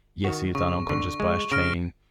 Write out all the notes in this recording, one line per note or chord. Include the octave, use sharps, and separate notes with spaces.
D#3 F#4
C#3 C#6
D3 C#6
G#3
C#3 F6 A#6 D7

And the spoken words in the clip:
yes, we've done unconscious bias training.